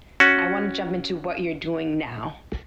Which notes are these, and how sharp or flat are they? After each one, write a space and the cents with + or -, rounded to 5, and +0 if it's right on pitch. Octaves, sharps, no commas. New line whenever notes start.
C#4 +5 F#4 +0